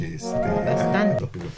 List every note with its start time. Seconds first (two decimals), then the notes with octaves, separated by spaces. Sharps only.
0.21 F#3 A#3
0.32 D#5
0.43 F3 G#3 F5
0.53 D#5
0.65 F#3 A#3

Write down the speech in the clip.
Este, bastante.